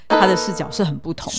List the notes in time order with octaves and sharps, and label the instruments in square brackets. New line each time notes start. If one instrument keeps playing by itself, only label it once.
[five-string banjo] A#3 D#4 A4 B4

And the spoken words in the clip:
他的视角是很不同的。